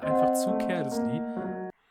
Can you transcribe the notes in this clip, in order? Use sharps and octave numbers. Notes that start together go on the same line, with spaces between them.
C4 D#5
F#5
D#5
A3
A#3
F#3